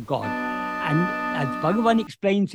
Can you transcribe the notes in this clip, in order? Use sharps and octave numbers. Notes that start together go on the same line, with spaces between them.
F#3 B3 D4 D#5 A5